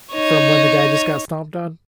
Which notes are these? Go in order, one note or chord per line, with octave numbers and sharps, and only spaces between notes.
D#4 C#5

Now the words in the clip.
from when the guy just got stomped on.